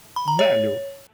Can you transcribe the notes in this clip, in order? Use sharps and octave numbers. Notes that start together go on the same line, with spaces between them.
B5
A#5
C#5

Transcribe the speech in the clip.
velho,